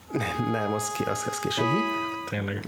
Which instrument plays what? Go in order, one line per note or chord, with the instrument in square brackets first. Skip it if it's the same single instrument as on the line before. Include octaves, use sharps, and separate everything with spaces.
[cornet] G#4
[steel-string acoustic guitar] E4 C#5 [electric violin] B5 D#6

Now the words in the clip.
Nem, nem az, az, az későbbi. Tényleg.